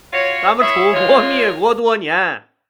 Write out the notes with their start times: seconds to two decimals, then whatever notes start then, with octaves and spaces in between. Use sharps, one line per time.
0.13 F4 F#4 C#5
0.62 E4 G#4 C#5 E5
0.94 G#3 A#3 F4 C#5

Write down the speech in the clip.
咱们楚国灭国多年，